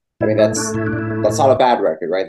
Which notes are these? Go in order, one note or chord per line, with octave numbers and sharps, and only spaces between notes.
A2 E4
A3 E4
A3 D4
A2 E4
D4
A2
E4
A3
A2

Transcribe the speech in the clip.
I mean, that's that's not a bad record, right?